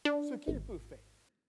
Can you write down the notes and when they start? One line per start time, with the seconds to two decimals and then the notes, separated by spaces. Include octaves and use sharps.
0.05 D4
0.48 G#1